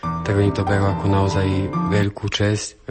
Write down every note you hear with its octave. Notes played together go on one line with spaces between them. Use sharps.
E2 D6
G3
C3
F1 G5
E2 A5
G3 A5
D3 B5
C4
F3 D6